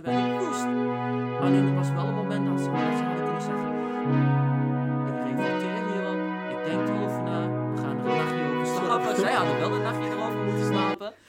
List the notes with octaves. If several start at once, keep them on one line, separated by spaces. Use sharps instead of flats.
B2 B3 G#4 B4
C#3 F#3 C#4 B4
D#3 G#3 B3 G#4
C#3 B3 D#4
F#3 D#4 B4
B2 G#3 B3 D#4
D#3 B3 F#4 B4
B2 G#3 D#4 G#4 B4
F#3 D#4 G#4 B4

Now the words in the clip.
werden woest. Alleen er was wel een moment dat ze, dat ze hadden kunnen zeggen... Ik reflecteer hierop. Ik denk erover na. We gaan er een nachtje over slapen. Slapen. Zij hadden wel een nachtje erover moeten slapen.